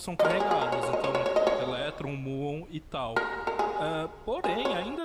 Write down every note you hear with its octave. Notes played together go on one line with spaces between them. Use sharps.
D#5
A#4
C#5
G#4
G#4
A#4
C#5
C#5
D#5
C#5
C#5
C#5
D#5
C#5
A#4
A#4
G#4
G#4
C#5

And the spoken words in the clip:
são carregadas. Então, elétron, muon e tal. Ah, porém, ainda